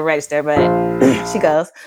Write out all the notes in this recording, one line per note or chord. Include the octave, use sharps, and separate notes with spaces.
A#1 F4 C5